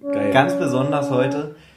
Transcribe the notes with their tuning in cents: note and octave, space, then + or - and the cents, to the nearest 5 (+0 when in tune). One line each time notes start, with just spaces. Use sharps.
C#4 +30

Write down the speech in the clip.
Geil. Ganz besonders heute,